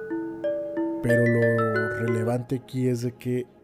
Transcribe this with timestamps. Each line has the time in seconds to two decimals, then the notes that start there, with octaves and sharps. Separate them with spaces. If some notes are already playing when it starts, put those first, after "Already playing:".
Already playing: A4 F#6
0.10 E4
0.44 D5
0.77 E4
1.09 D5 A6
1.26 B6
1.42 D5 A6
1.58 E6
1.74 F#4 F#6
2.08 F#4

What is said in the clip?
Pero lo relevante aquí es de que